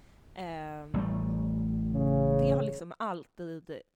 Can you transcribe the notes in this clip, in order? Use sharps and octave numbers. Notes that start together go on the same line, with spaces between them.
A1 G3 A3
C#3